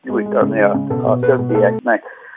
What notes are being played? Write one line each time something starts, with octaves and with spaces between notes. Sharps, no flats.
G#3
G#3
C#3
G#3
C#3
B2 A4
B2
B2 B4
B2
B4
A3 A4